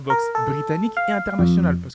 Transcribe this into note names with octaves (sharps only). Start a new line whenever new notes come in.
A#4
A4
F5
F2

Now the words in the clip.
boxe britannique et internationale. Parce